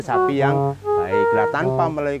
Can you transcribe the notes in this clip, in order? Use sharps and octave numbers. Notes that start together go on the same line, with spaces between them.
F#4
C#3
G#4
A#4
C3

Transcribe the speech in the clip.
sapi yang baik. Lah tanpa melalui